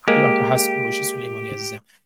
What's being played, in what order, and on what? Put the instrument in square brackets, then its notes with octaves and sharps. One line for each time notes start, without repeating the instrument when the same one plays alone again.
[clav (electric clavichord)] G#3 A#3 [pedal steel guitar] G4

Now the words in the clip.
خیلی وقتا هست کوروش سلیمانی عزیزم.